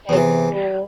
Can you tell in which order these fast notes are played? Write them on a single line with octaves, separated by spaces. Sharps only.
E2 C3 E3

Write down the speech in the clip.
kayak gitu.